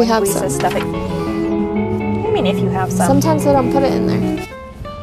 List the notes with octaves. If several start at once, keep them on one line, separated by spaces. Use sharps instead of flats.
C#5
E3 G#4 B4
C#3
G#3
E3 G#4 B4
F#2 A4 C#5
E3 G#4 B4
G#3 E4 G#4
G#3 A4
E4 G#4
G#3
G#2 F#4 A4
G#3
F#4 A4
G#2
B1 G#4 B4
F#3
B2
B1
F#3
B2
F#3 A4 C#5
B2 G#4 B4
F#3 E4 G#4
B1 E4 G#4
F#3
B2
D#4 F#4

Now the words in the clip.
we have linguiça some. stuffing. I mean, if you have some. Sometimes I don't put it in there.